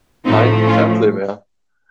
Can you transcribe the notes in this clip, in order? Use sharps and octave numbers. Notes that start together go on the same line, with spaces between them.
A2 F3 A3 C4 D#4
C#4 F4